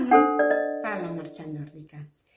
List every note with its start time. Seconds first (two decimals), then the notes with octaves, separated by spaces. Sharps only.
0.11 D4 A4 C5 F#5
0.39 D5
0.51 D#5